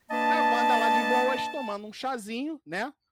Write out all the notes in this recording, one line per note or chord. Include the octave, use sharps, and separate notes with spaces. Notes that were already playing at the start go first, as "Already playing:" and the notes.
A#3 D4 B4 D#5 A5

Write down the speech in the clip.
da Wanda lá de boas, tomando um chazinho, né?